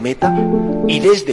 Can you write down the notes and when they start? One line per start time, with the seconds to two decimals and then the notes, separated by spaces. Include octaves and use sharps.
0.22 F3 G5
0.37 A3
0.53 A3
0.68 D4
0.83 A3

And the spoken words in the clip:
meta y desde